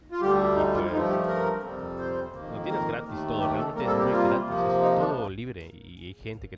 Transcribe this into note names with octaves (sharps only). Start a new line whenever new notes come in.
F4
D2 D3 G3 G4
D#4
F4
G2 F3 A3 D#4
G4
A#4
F2 C3 G3 C4
C5
F2 D#3 A#3
A#4
D#2 D#3 A3
G4
A4
C3 G3 A#3 A#4
A4
G4
F4
C3 F3 A#3
D#4
D4